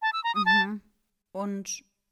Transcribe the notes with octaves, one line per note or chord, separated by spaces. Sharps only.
A5
E6
A#5
D#6
A5